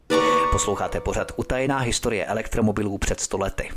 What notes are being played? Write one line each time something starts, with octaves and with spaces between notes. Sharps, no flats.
B4 D5 A#5 C#6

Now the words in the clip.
Posloucháte pořad Utajená historie elektromobilů před stolety.